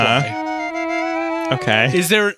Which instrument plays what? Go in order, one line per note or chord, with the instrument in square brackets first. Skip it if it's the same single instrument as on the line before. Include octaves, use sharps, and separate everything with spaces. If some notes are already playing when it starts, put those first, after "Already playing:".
Already playing: [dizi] F5
[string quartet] D#4 [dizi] F#5
[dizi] F#5
F5
[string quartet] E4 [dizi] F5
[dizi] F5
F#5
G5
A5
G#5
[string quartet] F#4 [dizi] D5
[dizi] D#5
B4
C5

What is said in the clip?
apply. Okay. Is there?